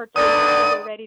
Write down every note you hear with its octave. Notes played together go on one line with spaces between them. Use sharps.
D3 D#3 B3 D5 D#6